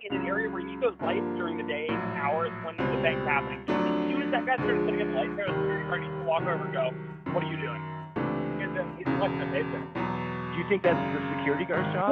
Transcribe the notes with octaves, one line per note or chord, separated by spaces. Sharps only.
C#2 C#3 F#3
G2 D3 F3 A#3
A#1 A2 F#3
C#2 B2 G3 C4
F2 D3 F#3 A3 D4
D2 D3 F3 G#3
F1 D#2 D#3 G3
C2 C3 D#3 F#3
F#2 D#3 F#3
C#2 C3 E3 A3 D4
E1 E2 C#3
E2 B2 F#3
G#1 F#2 C#3
G#1 G#2 D#3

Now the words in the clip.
in an area where you need those lights during the day hours when the bank's happening. As soon as that guy started setting up the lights there, the security guard needs to walk over and go, "What are you doing?" Because then he's collecting a paycheck. Do you think that's the security guard's job,